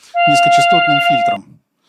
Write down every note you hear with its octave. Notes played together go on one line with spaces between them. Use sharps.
F5